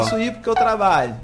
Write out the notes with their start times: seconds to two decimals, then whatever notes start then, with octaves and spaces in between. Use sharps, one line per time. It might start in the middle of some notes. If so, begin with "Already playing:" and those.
0.07 E5
0.56 F#5